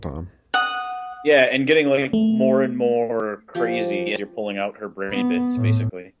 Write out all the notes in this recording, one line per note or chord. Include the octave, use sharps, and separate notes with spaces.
F#5 D#6
A3
F3 G4
B3
A2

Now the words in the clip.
time. Yeah, and getting like more and more crazy as you're pulling out her brain bits, basically.